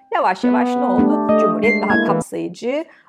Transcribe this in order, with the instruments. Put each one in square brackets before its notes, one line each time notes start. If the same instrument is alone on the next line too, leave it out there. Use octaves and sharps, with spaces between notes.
[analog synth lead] B3
[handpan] A3 D4 G4
[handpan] A3 [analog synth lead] D#5
[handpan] G#3 [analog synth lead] C7
[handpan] A#3 E4 [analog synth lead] G#6
[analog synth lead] E3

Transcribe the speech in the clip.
Yavaş yavaş ne oldu? Cumhuriyet daha kapsayıcı,